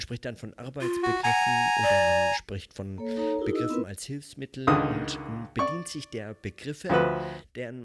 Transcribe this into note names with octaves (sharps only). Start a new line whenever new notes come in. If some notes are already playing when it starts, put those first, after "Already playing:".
F4
F#4
F#5 G#5 A#5
D5
A#3 A4 C#5
D#4 A4 C#5 A#5
D#4 E4 F#4 G#4 A#4
D#4 D#5 E6
B3 C4 E4 F4 A#4 B4
C#2 D3 D#3 D#4 D#6
D5 C#6
D2 F3 F#4 B4